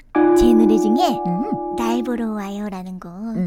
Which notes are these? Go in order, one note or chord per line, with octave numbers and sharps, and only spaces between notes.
D#4 F4 D5 F#5 G#5 D6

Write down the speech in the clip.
제 노래 중에 음. 날 보러 와요라는 곡 음.